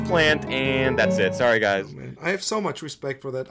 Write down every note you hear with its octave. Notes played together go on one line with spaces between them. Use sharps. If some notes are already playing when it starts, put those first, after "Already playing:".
Already playing: E2 C3 D#3 A3
A4
D#2 C#3 G#3 F#4
E4
E2 C#3 G#3 G#4
A4
G#2 D#3 F#3 A3 C#5
C#5